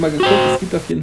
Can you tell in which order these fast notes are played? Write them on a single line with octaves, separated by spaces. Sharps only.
F#4 G5 C5